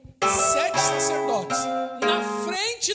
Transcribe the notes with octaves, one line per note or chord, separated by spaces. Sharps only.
G3 A3 G4 A4
E5
C#3 E4 C#5 G5
C4 F5
G#3 A#3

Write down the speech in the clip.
sete sacerdotes. Na frente